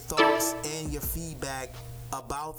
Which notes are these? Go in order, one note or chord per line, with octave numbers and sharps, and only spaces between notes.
E4 A4 D5 E6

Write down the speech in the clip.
thoughts and your feedback about